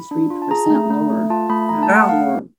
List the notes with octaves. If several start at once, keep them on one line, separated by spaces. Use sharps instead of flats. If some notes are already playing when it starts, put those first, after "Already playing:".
Already playing: B5
D4
F4
A5
G#4 A#5
A3
A3
A3
F4 A5
A3 B5
A3 A#5
A5
A3
F#5
A3 F5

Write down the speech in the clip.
three percent lower. Uh, wow. For